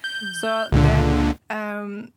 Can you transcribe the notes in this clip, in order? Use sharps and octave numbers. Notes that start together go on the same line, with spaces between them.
G6
C#2 A#2 D3